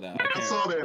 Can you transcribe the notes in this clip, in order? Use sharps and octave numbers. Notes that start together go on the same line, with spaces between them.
B4
C#5
C5
C#5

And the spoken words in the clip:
that. I, I saw that.